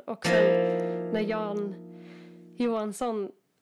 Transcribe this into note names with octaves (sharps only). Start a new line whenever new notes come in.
F3 A#3 D#4 E4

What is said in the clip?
Och sen när Jan Johansson